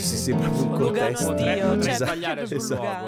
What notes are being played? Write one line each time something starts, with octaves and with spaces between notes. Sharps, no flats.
F2 C3
D#3 F3 A3 B3 C#4 D#4
G#4 A4
F2 G3 D4 A4 E5
F2 G#3 B3 G4 B4 D#5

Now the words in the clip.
Ok. Sì, sì, è proprio un Lugano contesto. addio, Potrei, potrei cioè, sbagliare sul Lugano.